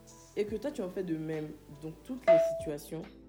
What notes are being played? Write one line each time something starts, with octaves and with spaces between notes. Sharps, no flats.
E5